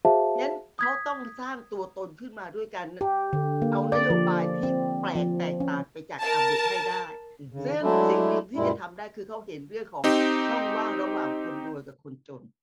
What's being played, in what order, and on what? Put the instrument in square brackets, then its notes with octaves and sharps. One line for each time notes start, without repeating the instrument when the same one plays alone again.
[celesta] F#4 G#4 C5 E5 F5 A5
D#6 G#6 B6
[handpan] G4
D3
A#3
D5
F3
C4
F3
C#4
[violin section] A#4 A5
[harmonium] C#3
F#3 G#3 A3 D4 E4
F#2 A#2 G3 G#3 E4
[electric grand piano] C4 D#4 G4